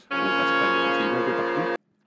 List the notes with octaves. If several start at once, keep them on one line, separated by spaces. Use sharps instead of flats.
C#3 F3 A#3 C#4